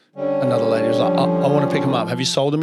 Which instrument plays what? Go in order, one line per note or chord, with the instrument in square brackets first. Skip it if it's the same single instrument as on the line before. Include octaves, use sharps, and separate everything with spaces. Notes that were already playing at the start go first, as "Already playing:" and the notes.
[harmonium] D3 G3 C#4
[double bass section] F3